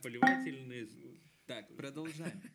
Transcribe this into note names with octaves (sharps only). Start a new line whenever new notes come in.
C4 A#6